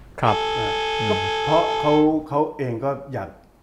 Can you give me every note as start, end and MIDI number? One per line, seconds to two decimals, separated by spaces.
0.24 2.06 69
0.24 2.06 80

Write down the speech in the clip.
ครับนะก็เพราะเขาเขาเองก็อยาก